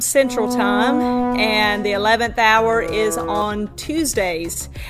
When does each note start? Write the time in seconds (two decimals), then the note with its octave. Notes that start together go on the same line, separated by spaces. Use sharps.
0.22 B3
2.55 E3